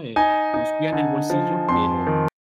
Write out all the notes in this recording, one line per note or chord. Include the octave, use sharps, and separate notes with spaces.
D#4 G#5
D#4
D3
F3
F2 C6
D#3